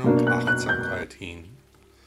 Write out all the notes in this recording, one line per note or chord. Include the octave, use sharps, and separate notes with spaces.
B2 A#3 D4
F#6
F#6
G6